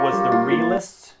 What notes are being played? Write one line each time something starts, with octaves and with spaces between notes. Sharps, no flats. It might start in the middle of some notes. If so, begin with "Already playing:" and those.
Already playing: F4 G4 A#4 C#5
G3
A#2 F4
A#2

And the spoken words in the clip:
was the realists